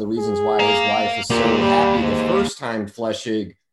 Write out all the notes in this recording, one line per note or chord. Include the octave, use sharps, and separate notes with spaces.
G#4
F5 A#5
A#2 A#3 G4
G3
G#2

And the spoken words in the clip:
the reasons why his wife was so happy the first time Flechsig